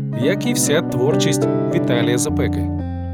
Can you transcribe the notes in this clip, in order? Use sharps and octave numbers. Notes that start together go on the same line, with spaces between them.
B1 D4
B3
B2
D4
B2
D4
G1 D4 G4
G1 E4 A4
G1 D4
D3
D3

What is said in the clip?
як і вся творчість Віталія Запеки.